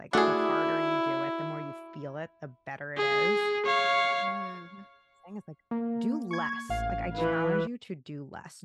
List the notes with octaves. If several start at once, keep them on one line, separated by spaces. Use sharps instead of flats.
A3 D4 E4 F#4 G#4 F#5
G#4
C#5 F5
A#3
C#6 G#6
A1 F5
E3 B4